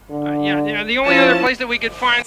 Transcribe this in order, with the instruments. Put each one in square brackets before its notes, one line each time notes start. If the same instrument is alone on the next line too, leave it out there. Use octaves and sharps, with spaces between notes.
[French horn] D3
[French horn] F3 [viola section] C#4 E4 A5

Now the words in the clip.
Uh, yeah, yeah, the only other place that we could find.